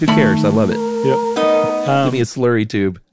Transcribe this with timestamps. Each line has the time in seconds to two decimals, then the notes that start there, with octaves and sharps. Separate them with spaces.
0.08 D#3 A3 B5
0.72 A#4
1.36 B3 D#4 D#5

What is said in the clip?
who cares? I love it. Yep. Give Um, me a slurry tube.